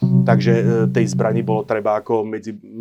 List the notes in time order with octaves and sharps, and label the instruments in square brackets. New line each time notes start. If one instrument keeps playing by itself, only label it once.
[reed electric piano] C3 F#3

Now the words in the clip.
takže e, tej zbrani bolo treba ako medzi